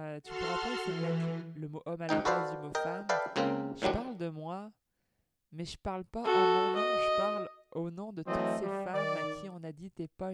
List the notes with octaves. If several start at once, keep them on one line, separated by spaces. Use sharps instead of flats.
F#4 A4 C6 F6
E3
C#2 G#2 D#4 G5
F#4 A4 B4 C5 D5 F5
A#4 D#5 G5
A4 B4 D5 E5 F5 G5
C#2 C#3 A#3 C4 A#4
A2 D#3 F#3 G3 D4
F#4 A4
D#5
E3 F#3 A3 C4 D#5
G3
D#3 D5